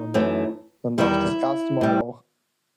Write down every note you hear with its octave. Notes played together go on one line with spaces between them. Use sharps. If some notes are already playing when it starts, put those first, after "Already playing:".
Already playing: D#4
F#2 E3 A3
E2 D#3 G3 E4
A2 G3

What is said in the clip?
Und dann war ich das erste Mal auch